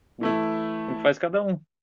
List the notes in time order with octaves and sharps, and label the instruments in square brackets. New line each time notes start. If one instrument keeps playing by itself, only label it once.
[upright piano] E3 A3 E4